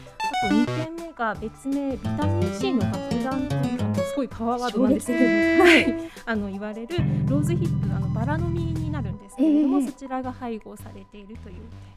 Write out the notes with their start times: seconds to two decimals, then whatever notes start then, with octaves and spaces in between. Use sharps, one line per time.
0.20 A5
0.34 F#5
0.51 D4
0.67 B2
2.05 A2
2.22 G2
2.42 G3
2.61 C4
2.81 A2
2.94 C#4
3.11 A#3
3.31 D4
3.50 C#3
3.63 B3
3.79 G#2
3.97 C#5
5.09 E4
6.98 E1 D3 G3